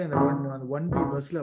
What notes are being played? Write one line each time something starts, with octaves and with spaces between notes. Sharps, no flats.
C#3 E3 B3
C#3 E3 B3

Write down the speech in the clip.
அந்த ஒன் அந்த ஒன் பி பஸ்ல